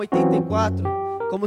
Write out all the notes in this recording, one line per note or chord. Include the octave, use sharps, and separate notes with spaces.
E3 F#3 C4 C#4 F4 F#4
F#2
G4
A#4